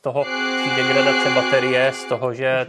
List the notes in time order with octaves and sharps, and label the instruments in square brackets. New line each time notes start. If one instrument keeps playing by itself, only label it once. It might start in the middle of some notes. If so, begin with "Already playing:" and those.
[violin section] C4 F#4 G#4 D6 F#6 C7